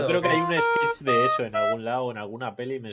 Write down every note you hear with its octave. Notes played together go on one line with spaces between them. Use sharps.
F4
A#4
D#5
E5